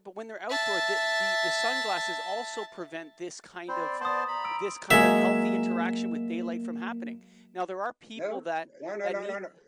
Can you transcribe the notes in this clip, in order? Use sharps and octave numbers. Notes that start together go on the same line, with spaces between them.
E5 A5
C4 C5 D5 B5
B3 C5 A5 C6 D#6
A#5 B5
E6 D7
F#3 G#3 A#3 G#4 E5